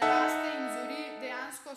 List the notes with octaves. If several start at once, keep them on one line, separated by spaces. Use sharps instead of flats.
D#4 A4 E5 F#5 A5